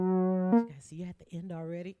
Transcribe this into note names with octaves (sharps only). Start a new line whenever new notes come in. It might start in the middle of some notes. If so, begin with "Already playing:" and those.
Already playing: F#3
A#3